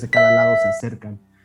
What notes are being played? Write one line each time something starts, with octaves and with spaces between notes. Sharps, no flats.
E5 B6